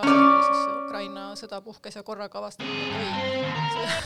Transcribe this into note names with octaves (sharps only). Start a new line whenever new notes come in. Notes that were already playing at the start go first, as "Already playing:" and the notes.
C#4 D5
C3 G#4
G2
C4 C5
D#2
A#4
E4